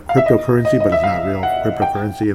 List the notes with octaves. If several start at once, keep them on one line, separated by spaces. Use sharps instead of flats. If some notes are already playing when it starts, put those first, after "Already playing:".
F5
E5
D#5
D#5
D#5
E5
F5
F#5
G5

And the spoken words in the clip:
cryptocurrency, but it's not real cryptocurrency. You